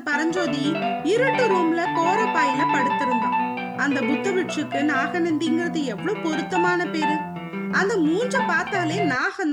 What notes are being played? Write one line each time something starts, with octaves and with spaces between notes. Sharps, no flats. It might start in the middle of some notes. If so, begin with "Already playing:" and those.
B3 A5
E2
D5
D3 E5
G3
E5
B3 F5
E2
D3
A5
G3 G5
A5
B3 B5
E2
D3 A5
B5
G3 A5
B3 B5
A5
E2 B5
A5
D3
B5
G3 A5
B5
B1 A5
B1 B5
A5
B2 B5
A5
B3
B1 G5
B1
B2 B4
A4
B3 B4
B1 A4
B1
E5
B2
F5
B3
B1 F5
B1
B2
B3
F2
F2
E3
G3
F2 G5
F2
A5
E3
G3
F2 A5
F2
E3
G3
F2
F2
E3
G3
B5
A3 A5
E2
G5
C3 F5
F3
F5